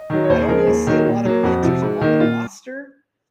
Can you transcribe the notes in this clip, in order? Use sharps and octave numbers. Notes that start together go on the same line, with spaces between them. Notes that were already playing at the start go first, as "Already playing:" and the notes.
Already playing: D#5
D#3 F#3
C#5
D#2 C5
G#4
C#3 F3 G#3 A#4
G#4
D#2
D#3 F#3 A#3
A#2
F#3 A#3
F2 F#4
C3 F3
G#2
D#3 A#3
A#2 F4